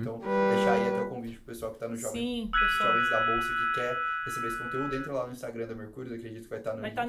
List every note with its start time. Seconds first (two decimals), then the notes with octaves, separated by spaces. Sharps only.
0.24 G3 B4
2.53 E6 F#6 G#6 B6 D#7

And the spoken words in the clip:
Então, deixar aí até o convite pro pessoal que está no Jovem, Sim, pessoal. Jovens da Bolsa que quer receber esse conteúdo. Entra lá no Instagram da Mercúrio, acredito que vai estar tá no Vai estar tá